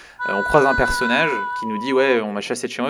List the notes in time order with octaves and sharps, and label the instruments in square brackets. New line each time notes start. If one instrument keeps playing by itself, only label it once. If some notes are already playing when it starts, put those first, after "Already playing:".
[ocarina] B5 [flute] F#6